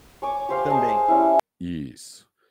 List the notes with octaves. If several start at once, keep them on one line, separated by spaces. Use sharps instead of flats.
C#5 G#5 C#6 D6
G4 C5 F5 D6
G#4 D#5 G#5 A5
G3 C#4 E4